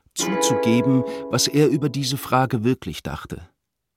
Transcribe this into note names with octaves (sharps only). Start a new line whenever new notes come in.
C#4 E4 F4 G#4 A4 B4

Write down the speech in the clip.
zuzugeben, was er über diese Frage wirklich dachte.